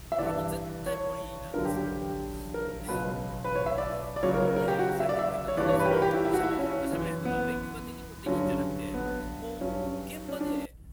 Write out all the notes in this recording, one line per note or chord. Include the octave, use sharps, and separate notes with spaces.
E5
G2 E3 D5
C#5
G2 D3 F#3 A#4
G4
G4
A#4
C#2 B2 F#3 B4
B4
C#5
E5
D5
D5
C#2 C#3 F#3 C#5
A#4
A#4
A#4
G4
F#4
E5
D5
E5
C#5
G2 E3 D5
C#5
B4
G4
A#4
G4
E4
E4
F#4
E4
C#4
F#2 E3
B3
G2 D3 F#3 C#4
B3
G2 F#3 C#4
C#4
D4